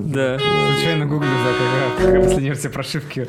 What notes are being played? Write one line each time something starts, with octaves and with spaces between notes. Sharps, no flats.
G#4
F#3 D#4
F#1 A#2 F#3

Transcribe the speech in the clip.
Да. Случайно гуглю, да, какая, какая последняя версия прошивки.